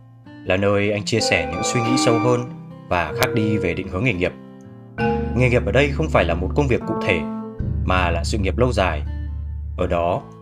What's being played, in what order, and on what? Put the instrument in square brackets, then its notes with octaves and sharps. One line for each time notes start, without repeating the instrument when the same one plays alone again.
[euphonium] C4 [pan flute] B4 [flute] G5
[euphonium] A2 [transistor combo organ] D6
[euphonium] D#2 [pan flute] D#4
[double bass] G2 B2 [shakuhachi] A#4
[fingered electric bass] D2 B2 [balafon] A3 A#4 G#5
[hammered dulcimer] A3
[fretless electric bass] D2 G#2 C3 G3